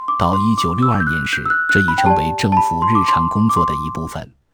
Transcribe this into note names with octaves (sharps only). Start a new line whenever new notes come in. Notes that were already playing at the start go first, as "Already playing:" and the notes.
Already playing: C6
D6
C6
D6
E6
G6
F#6
G6
E6
F#6
F#6
B5
G5
G4 D5 A5
A5
B5
C6
D6
C6
D6
C6